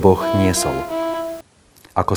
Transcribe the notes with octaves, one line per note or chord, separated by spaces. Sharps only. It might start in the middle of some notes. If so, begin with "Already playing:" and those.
E4
F4
E4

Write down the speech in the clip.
Boh niesol. Ako